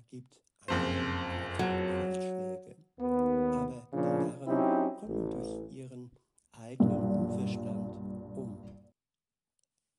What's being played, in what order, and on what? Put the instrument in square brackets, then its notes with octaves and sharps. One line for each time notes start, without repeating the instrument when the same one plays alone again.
[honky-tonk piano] F#1 F2 C5
[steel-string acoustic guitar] F#3
[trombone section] D#2 B3
A#2 C#3 F3 D4
F#3 C4 C#4 D#4 E4 G4
A1
[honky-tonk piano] B1 G2 A#2